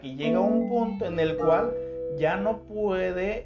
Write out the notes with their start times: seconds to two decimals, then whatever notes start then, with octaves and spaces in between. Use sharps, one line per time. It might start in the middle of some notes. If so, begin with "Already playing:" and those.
0.22 A#3 C#4 A4 B4 E5
0.61 G3
1.08 D#4 B4
1.38 D4 A#4 F5 G#5 D6 E6
1.57 B4